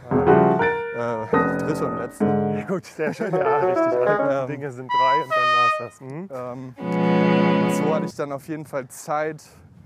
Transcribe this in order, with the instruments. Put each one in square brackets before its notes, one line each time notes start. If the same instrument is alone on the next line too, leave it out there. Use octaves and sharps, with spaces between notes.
[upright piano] E1 B2
C#3 F3 G3 E4 F#4
A#4 F#6 A6 D7
F1 B3 C#4 A5 D#6 A#6
G#2 D3
[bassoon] F#3
A4
F#3
E4
B2
G#3
C#4
[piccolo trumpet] B5
D#5
[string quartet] B2 F3 G#3 B3 C#4